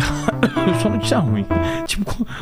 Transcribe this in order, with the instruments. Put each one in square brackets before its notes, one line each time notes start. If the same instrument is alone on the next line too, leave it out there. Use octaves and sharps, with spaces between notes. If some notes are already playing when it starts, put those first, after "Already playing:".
Already playing: [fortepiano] D4
[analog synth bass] D3
C3
[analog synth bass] C3 [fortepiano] E4
[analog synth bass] A#2
G2
A2
G2
[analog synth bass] F2 [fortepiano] E4